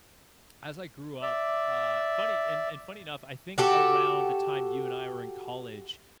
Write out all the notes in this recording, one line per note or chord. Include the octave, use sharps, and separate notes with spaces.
D5 E5
F#4 G4 A4